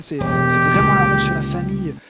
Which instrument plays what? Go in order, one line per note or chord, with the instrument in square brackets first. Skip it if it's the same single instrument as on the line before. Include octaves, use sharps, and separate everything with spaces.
[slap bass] E1 [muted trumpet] G4
[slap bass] C#2 A#2 D3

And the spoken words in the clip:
C'est, vraiment la honte sur la famille.